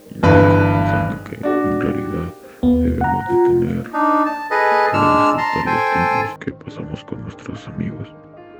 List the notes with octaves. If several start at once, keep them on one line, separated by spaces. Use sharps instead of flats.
G1 G2 E3 B4 B5
D4 F#4
D#2 B3
F#5 A#5
F4
D4 D#4
A5
G#4 A4 B4 D#5
G#3 D4 E6 F6
A5 A#5 C6
A4 C5 G5 G#5